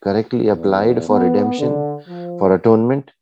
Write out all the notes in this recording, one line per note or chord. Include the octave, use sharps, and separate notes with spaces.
E2
B3
D3
F3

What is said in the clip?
correctly applied for redemption, for atonement,